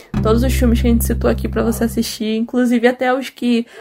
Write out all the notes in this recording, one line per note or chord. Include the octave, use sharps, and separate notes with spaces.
C2 G3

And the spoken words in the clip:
todos os filmes que a gente citou aqui pra você assistir, inclusive até os que